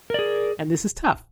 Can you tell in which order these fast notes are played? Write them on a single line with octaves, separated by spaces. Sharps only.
A#4 D5 G#4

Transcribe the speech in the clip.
And this is tough.